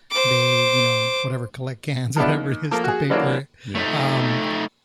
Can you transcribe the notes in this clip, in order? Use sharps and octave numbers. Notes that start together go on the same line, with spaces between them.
C5 D6
F3 G#3 B3 D4 E4
D#2
F3 A#3 A4 A#4
F#4 G#4
D3 E3 F#3 A#3 C#4 D4
A3 D#4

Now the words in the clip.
They, you know, whatever, collect cans, whatever it is to pay for it. Yep. and